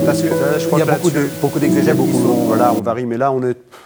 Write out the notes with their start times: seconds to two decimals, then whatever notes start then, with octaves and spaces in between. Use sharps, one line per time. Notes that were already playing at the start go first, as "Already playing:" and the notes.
Already playing: G#2 E3 C#5
0.31 B4
1.62 G#2 D#3 F#3 E4
2.07 D#4
2.15 C#4
2.23 D#4
2.50 D#4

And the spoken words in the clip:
parce que il y a beaucoup, de, beaucoup d'exégètes qui sont. Voilà, on varie, mais là, on est.